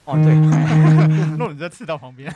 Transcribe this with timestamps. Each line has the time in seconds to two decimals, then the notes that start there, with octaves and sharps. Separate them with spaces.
0.13 D#3
0.71 D#3